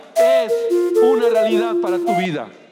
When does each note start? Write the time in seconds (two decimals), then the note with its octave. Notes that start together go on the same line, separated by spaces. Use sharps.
0.17 E5
0.49 A#4
0.70 F4
0.95 A4
1.22 A#4
1.35 E5
1.50 F4
1.87 F4
2.07 F5